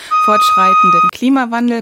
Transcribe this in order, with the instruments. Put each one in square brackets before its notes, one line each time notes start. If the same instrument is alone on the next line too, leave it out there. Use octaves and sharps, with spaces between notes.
[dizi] D#6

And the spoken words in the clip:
fortschreitenden Klimawandel.